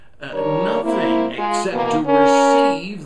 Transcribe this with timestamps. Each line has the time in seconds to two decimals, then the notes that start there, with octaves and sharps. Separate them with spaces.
0.33 D#3 G3 D4 A#4 C#5
0.83 A#3 C4 E4
1.37 G#3 F4
1.73 B2 E3 A#3
2.07 C#4 A#4